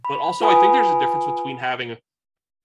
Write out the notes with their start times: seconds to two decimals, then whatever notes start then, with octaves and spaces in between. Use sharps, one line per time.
0.05 B5
0.40 F4 B4 F#5 G#5 B5 D#6